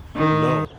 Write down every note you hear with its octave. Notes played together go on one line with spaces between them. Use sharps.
D#3